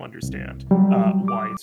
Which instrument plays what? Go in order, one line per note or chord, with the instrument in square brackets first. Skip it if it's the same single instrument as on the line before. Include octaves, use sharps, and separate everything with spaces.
[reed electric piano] C2
F#3 G3
D6